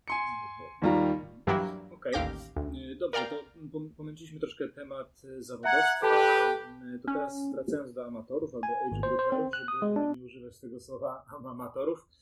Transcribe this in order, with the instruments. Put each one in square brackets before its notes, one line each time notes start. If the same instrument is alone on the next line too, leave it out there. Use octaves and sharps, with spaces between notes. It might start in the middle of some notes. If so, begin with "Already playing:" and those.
[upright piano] G#5 C6 C#7
D#2 D#3 G3 F4 A#5
[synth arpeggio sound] G2 E3 F#3 G3 A#3 E4
A1 D#2 F5 G5 D6 A#6
D2
A#4 D5 F5 G5 A#5
[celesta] E5 A#5 G#6 [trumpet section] F#5
[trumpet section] G4 B4 [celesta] A4 G5 A5
[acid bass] C#4
[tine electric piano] G#5
G#1
C5
C5
C4
F#6
D#6
G#3
D4